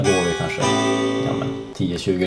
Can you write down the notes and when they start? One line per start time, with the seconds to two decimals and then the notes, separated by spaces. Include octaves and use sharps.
0.04 G4 F#5 G#5 C#6
0.60 A1 B3 G4 A5